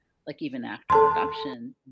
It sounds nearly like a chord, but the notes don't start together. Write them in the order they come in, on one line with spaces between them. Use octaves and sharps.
C6 A5 A4